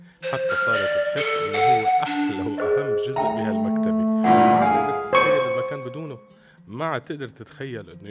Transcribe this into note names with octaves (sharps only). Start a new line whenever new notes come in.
C5
F6
D5
A4
F#5
D4
G#4 C5 D#5
A3 E5 G5 A#5
G2 A#2 E3 F#5
G#4 F5 G#5
C5 C#6